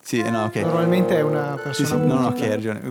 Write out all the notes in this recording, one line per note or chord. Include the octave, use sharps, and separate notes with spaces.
F4
A#2 D#3 F3
A4 F#6
B3 E6